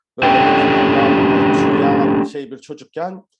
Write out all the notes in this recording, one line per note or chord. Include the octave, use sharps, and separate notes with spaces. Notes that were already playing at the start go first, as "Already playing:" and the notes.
A3 C#4 D4 G4 A4 G5